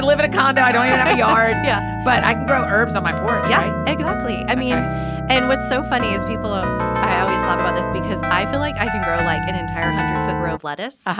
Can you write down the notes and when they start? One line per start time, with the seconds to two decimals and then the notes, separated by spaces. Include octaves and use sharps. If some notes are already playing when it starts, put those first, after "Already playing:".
Already playing: A1 G2 D#3 G3 D#4 F#5 A5
0.24 A2 G3 C4
0.56 F#5 A5
0.72 E5 G5
0.88 D#2 D#3 F#3 B3 D#4 F#5 A5
1.52 A1 A2 G3 D#4 F#5 A5
2.16 E2 D#3 A3 D#4 E5 G5
2.48 D#5 F#5
2.80 E2 D#3 A3
3.12 C5 E5
3.28 B4 D#5
3.43 E2 D#3 F#3 A3 C5 E5
4.07 B1 B2 A3 D#5 F#5
4.71 C2 C3 E3 G3 D#4 E5 G5
5.36 B1 B2 A3 D#5 F#5
6.00 A1 G2 F#3 B3 D#4 C5 E5
6.63 C2 B2 F#3 A3 D#4 B4 D#5
6.79 A4 C5
6.96 A4 C5
7.11 G4 B4
7.27 B1 B2 G3 D#4 A4 C5
7.43 B4 D#5
7.59 C5 E5
7.91 G1 G2 E3 B3 D#4
8.23 E5 G5
8.55 G1 F#2 F#3
8.86 F#5 A5
9.02 E5 G5
9.19 A1 G2 E3 F#5 A5
9.82 D#2 D#3 A3 D#4 G5 B5
9.99 F#5 A5
10.15 A4 C5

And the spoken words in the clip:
live in a condo. I don't even have a yard. Yeah. But I can grow herbs on my porch, Yeah, right? exactly. I mean, and what's so funny is people. I always laugh about this because I feel like I can grow like an entire hundred foot row of lettuce, Uh-huh.